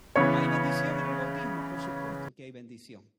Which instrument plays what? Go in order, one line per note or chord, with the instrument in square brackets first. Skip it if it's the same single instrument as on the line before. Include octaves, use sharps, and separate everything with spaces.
[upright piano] C#3 E3 B3 C#5 C#6